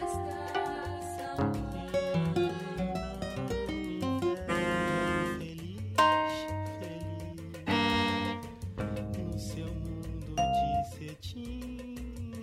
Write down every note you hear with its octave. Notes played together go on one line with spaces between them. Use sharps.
F4 G4
F4 G4 F#5 G#5
G#5
G#2 C#3
C#5
E3
F4
G#4
F#3
E5
D#5
C3
A#4
D#4
C4
F4
G#1 F3
D#4 A#5 C6
G2 A#3
C2 G#2
C2 F5